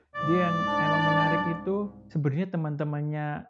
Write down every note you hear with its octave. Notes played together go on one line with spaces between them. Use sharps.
C2 G#2 D5
D4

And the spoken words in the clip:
Jadi yang emang menarik itu sebenarnya teman-temannya